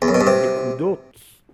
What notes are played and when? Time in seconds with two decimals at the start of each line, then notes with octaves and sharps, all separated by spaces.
0.02 E2
0.08 F#2
0.14 B2
0.21 G2
0.27 C3